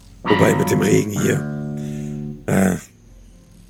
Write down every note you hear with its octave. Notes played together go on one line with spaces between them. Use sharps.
E2 G2 F3 F#3 A#5 B5
D2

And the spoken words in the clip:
Wobei mit dem Regen hier. Äh,